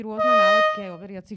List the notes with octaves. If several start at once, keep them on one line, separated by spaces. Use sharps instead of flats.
D#5